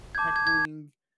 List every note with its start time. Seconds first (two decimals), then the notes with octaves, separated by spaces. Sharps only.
0.15 A5 D6 G6 G#6
0.36 G#6
0.47 G#6